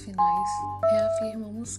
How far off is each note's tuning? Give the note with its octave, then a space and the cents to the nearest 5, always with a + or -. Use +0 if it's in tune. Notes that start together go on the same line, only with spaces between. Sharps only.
G#5 +0 C6 +0
E5 +0 E6 +0